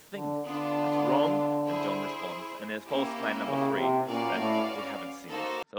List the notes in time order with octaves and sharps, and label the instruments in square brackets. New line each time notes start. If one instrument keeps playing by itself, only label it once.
[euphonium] D3
[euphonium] D3 [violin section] B3 D4 F4
[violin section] E4 G#4 C5
A#3 C#4 E4 G4
[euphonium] C#3
C3
[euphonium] A#2 [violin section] C#4 F#4 B4 D5 F5
[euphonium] A2
[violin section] A#3 D#4 F#4 A4 C5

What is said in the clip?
thing. That's wrong. And John responds. And there's false claim number three, that we haven't sinned. So